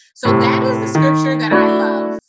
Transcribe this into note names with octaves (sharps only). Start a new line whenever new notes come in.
A2 C3
D#3
A3 D4 E4 F#4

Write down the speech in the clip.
So that is the scripture that I love.